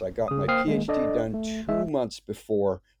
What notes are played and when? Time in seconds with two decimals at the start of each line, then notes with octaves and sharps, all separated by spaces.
0.28 C#3 D#6
0.48 A#3 C5 G5 D#6 F6 C7
0.66 D#3 G#3 A#3
0.88 D4 A4 D5 D#5
1.34 A3
1.69 G#3 E5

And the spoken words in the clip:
I got my PhD done two months before